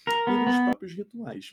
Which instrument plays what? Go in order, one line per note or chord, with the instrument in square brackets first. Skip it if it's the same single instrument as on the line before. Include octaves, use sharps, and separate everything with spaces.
[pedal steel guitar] A#4
B3
B3